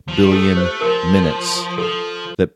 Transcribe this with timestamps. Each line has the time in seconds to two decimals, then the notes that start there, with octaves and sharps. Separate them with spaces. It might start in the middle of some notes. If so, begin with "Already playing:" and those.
0.08 F3
0.20 G3 G4
0.32 A3 A4
0.57 C5
0.81 F3 A#4
1.78 F3 A4